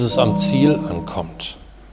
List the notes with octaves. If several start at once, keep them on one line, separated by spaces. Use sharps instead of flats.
E3 G3 D#4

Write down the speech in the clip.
es am Ziel ankommt,